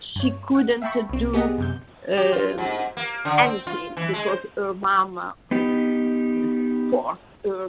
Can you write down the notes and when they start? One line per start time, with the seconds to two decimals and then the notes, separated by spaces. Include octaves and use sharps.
0.16 G2 C#5
0.55 F#5
0.82 E5 F5 G5 A5 B5 C#6
1.09 C2 C4
1.33 B3 G4 G#4 D5 D#5 F#5
1.58 F#2 C3 G6
2.17 G4
2.32 F4
2.58 G#2
2.97 A#3
3.25 D3
3.41 C4
3.67 F4
3.97 E3
4.13 G#3
4.28 C5
5.51 B3 D#4 G4